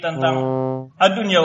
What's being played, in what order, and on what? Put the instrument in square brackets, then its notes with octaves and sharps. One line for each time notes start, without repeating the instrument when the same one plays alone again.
[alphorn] C3